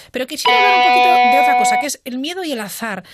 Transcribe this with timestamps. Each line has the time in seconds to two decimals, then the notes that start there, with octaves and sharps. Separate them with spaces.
0.46 F#5 B5